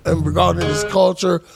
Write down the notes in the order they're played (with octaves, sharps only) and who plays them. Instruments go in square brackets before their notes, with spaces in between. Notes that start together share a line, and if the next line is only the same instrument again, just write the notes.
[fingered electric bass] F1 D3 F3
[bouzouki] G#3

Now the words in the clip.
and regarding this culture